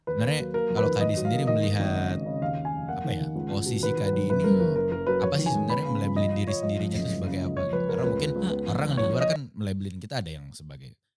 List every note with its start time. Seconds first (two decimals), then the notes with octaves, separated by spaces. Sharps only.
0.07 D#2 B4
0.24 A#3
0.39 F#3
0.54 A#3 A#4
0.70 F2
0.77 B4
0.85 D#3
1.01 D#3 D#5
1.17 F#3
1.25 F5
1.32 A#3
1.47 D#3 D#5
1.63 D#3
1.79 G#1
1.94 C#3
2.10 G#1
2.26 C#3
2.41 D#2 F5
2.57 C#3
2.65 G#5
2.73 F1
2.88 A#3 F#5
3.04 D#3
3.20 D#3
3.36 C#2
3.51 C#2
3.66 B2
3.83 D#3 B4
3.97 D#3
4.06 B4
4.13 F#2
4.30 F#1 B4
4.44 F#1 A#4
4.60 F#1 A#4
4.76 F#1 A#4
4.91 F#1 A#4
5.07 F#3 B4
5.23 F2 C#5
5.39 D#3
5.46 G#5
5.54 G#3
5.69 B3 B5
5.86 C#3
6.01 F3
6.16 F3 D#5
6.32 F3
6.47 F3 C#5
6.63 F3 D#5
6.80 F2
6.94 F#1
7.10 F3
7.26 C#3
7.42 C#2
7.57 F2 C#5
7.73 F2 B4
7.89 F2 A#4
8.03 C#2 B4
8.19 C#2
8.36 C#2
8.50 B3
8.66 B3
8.82 B3
8.97 A#1 C#5
9.20 D#5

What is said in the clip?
Sebenarnya kalau Kadi sendiri melihat apa ya posisi Kadi ini Hmm. apa sih sebenarnya melabelin diri sendirinya tuh sebagai apa gitu? Karena mungkin Ah, ah, orang di luar kan melabelin kita ada yang sebagai